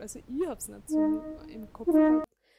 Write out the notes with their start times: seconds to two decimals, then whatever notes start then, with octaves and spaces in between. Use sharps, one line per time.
0.90 D#4
1.87 F4
1.92 D#4